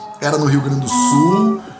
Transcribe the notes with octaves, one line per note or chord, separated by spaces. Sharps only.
B3 B5
G4